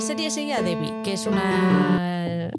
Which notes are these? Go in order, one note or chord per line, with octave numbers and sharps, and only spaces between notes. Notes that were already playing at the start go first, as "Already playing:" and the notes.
Already playing: A3
A3
A3
G3
F#3
D3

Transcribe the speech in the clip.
serie sigue a Debbie, que es una